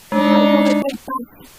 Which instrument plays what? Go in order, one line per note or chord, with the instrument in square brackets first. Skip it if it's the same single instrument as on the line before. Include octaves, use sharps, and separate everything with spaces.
[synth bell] G#3 [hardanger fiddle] D4 D#4